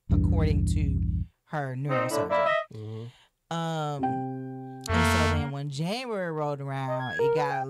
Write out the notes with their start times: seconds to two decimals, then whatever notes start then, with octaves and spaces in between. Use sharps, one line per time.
0.09 A#1 E2 G2 D4
1.90 C4 D#4
2.11 A2 D3 D4 E4
2.30 A#3 E4 D5 E5
2.46 D#5 E5
3.99 C3 C4 G5
4.89 F2 A3 A#3
6.88 D#5
7.00 G#6
7.19 A#4
7.37 B4
7.51 G5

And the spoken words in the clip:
according to her neurosurgeon. Um, and so then when January rolled around, it got a